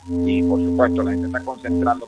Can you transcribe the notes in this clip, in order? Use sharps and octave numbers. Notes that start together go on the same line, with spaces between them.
F2
F2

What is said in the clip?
Y por supuesto, la gente está concentrando